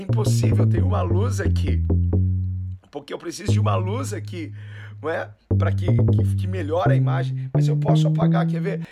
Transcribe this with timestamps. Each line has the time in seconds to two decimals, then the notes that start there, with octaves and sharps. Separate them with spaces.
0.09 A#2
0.26 A#2
0.43 A2
0.52 G#2
0.60 A2
0.77 F#2
1.10 G2
1.45 F2
1.68 E2
1.90 F2
2.13 F#2
3.48 G#2
5.51 G2
5.88 A#2
5.99 A2
6.08 G#2
6.19 G2
6.86 C3
7.55 D3
7.88 D#3
8.22 E3